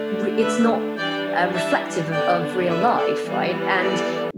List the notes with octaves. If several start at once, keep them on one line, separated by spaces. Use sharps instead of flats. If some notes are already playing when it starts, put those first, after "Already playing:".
Already playing: D3 A3 D4
B4 E5
E3 G3 D4 D5 G5
E5 A5
D3 B3 D4 D5 G5
B4 E5
A4 D5
E3 G3 B3
A4 D5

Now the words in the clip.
It's not uh, reflective of, of real life, right? And